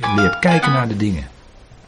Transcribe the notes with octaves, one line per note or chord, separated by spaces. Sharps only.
B4 G#5 D6
F5
A#3 D5 G#5
B3 B5